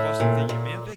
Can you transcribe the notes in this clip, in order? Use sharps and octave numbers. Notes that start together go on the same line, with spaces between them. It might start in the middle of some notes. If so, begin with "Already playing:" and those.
Already playing: A2 E5
A#2
A#2